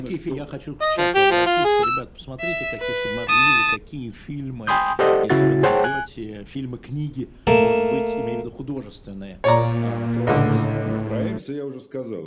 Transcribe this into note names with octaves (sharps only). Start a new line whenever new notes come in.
D#5
F3
G4
F3
F4
G#4
E6
E5
B4
A5 D#6
G5 G#5 B5 C6 D#6 G6
G4 A4 C5 D5 D#5 F#5
C#3 E4 F#4 A6
G#4 C5 C#5 F#5 G5 A5
G#5 F#6
A3 A#3 A#4 A5
A#2 C#5 D5 A#5
C#2 A2 D3